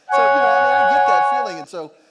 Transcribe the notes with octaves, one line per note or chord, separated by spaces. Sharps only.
C#5 F#5 G#5